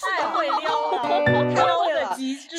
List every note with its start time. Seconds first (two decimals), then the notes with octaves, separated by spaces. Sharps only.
0.23 E4
0.68 A#4
1.03 B3 D4
1.26 B2 A6
1.56 C5 F#5 E6